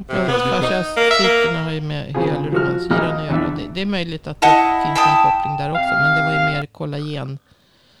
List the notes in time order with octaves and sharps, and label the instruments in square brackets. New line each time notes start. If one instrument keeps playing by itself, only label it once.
[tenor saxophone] C3
B3
D#4
A#3
E5
A#3
[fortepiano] A#2 C#3 C4 F4 G#4
F3 F#4 F6
A#1 A#2 A#3 D#4 A#5 F6
D#5
A#1 E2 D4 E5
[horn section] E4 [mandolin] D#5 F#5 A5
[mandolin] G5 A5 D#6
[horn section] C3 G4 F5